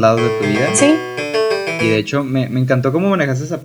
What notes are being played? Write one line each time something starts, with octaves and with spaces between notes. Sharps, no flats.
A2
C3
B2
A2
B2
D3
A3
G3
E3
E3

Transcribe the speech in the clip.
lados de tu vida. Sí. Y de hecho me, encantó cómo manejas esa